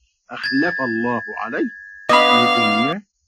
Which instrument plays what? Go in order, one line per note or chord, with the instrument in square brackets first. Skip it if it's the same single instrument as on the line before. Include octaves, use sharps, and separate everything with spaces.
[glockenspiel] G#6 A6
[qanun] B3 D4 [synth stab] D#5 B5 [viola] F5 [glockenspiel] D6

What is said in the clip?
أخلف الله عليه في دنياه